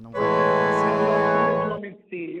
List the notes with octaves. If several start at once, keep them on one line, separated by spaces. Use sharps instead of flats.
A2 E3 G#3 B4 C#5
B4 C#5